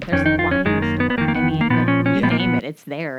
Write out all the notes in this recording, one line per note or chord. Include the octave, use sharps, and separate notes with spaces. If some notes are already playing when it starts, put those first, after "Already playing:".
F2 D#3 C#4
D#4
F4
C#4
F#2 D#3 G#3
A#3
B3
B3
F2 D#3 A#3
A#3
B3
A#3
A#2 F3 B3
C#4
C#4
A#2 F3 B3
A#3
B3